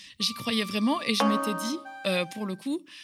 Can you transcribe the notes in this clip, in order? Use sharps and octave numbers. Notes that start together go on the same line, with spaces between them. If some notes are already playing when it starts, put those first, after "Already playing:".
D6
C#4 D#4
G5